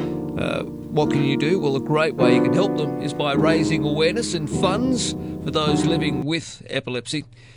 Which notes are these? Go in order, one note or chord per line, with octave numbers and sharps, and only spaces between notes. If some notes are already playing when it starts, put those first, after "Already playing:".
Already playing: D#2 D3 F3 A#3 D4
G#2 D#3 A#3 F4
D3 F3 B3 D4 F#4
D#2 D3 F3 G#3 D#4
F1 D#2 D#3 F#3 B3
D#2 D3 F#3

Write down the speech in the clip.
Uh, what can you do? Well, a great way you can help them is by raising awareness and funds for those living with epilepsy.